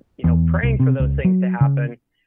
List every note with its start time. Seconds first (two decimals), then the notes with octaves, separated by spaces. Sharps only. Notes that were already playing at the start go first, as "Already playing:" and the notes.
0.24 E2
0.63 C2
0.80 C3
1.00 C#2
1.25 F#3
1.61 C#3